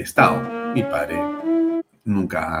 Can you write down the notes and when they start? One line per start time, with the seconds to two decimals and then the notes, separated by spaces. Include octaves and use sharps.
0.17 A#3
0.48 A#3
0.80 C#4
1.11 D4
1.43 E4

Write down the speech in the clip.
Estado. Mi padre nunca